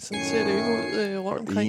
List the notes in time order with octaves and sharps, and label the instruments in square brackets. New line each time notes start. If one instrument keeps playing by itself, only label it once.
[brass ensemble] F#2 A2 D#3 [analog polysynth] G#5 C7 C#7